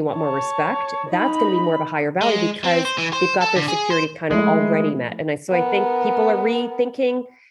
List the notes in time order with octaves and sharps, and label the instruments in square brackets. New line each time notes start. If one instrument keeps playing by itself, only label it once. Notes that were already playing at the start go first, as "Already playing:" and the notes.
[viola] C#5 A5
D#4 B5
[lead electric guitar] G#3
C4
C5
E3
C5
A4
D3
G#4
C5
[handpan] F3 A3 E4 [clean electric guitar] G#3
[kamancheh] B3 A#4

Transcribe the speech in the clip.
want more respect. That's going to be more of a higher value because they've got their security kind of already met. And I, so i think people are rethinking